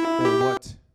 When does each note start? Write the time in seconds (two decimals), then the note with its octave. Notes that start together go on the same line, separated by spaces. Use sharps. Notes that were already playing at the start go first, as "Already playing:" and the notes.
Already playing: E4
0.25 G4